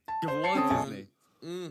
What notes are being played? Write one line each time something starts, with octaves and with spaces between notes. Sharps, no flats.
A5
C5
A5 C7 C#7
C4 C#4 A5 D#6
B1 G#5 A5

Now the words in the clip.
Gewalt und- Disney.